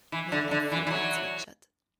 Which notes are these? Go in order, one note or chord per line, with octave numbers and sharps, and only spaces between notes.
E3
D3
D3
E3
E3
F#3